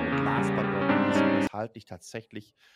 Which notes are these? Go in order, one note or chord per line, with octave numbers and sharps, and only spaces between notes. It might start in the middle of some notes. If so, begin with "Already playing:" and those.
Already playing: E2 A#3 C#4
C#3
G3
G3
C#4
G#2 C4 D4
D4
G3 C#4 D#4